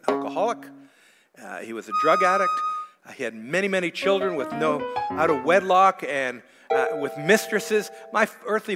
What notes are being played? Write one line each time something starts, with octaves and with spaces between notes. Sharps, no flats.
C#3
D#6
C#4
D#5
D#4
A#3
C4
B4
G#5
F#2
A4
B2
G6
A4 A#4 E5 G5